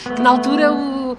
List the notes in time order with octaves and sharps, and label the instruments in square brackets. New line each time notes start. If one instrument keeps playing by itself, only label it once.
[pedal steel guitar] A3 B3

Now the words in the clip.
que na altura o,